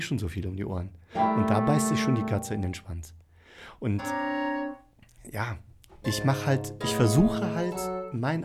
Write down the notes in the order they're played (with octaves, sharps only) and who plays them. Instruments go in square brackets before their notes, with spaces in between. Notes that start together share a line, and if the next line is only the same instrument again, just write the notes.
[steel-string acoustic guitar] G3 A#4 G5 [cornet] A3 [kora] E4 D5 F5
[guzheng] C4 D4 [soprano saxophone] C#5 [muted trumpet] A#5
[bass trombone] G#2 [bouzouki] C5 A5
[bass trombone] A2 [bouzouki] G#3 B3 F5
[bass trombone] F#3 [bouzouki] A4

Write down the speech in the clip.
schon so viel um die Ohren. Und da beißt sich schon die Katze in den Schwanz. Und ja, ich mache halt, ich versuche halt, mein